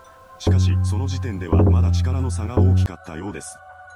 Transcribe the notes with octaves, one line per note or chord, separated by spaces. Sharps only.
F#2
F2
F#2
F2
F#2